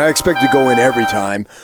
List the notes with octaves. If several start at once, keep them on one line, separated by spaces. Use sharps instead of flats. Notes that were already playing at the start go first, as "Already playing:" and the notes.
Already playing: G3 C4 D#4
G5
G5
G5